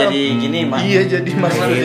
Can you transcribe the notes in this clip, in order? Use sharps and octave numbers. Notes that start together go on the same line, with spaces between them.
A#2
C3
D3